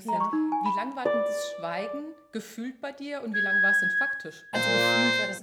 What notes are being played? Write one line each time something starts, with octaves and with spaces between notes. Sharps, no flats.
A#5
C#6
D#4
G#5
B5
D5
G#6
A#2 C5